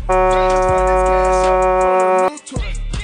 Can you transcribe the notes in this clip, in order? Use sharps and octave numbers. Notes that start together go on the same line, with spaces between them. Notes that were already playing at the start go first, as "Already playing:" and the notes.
F#3